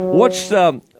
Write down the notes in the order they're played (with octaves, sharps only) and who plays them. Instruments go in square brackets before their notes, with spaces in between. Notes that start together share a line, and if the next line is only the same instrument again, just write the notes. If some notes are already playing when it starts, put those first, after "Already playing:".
Already playing: [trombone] F#3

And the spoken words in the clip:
What's um,